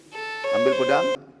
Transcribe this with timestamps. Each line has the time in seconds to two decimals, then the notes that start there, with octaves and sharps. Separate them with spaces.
0.14 A4
0.44 C#5
0.72 C5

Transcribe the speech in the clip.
Ambil pedang,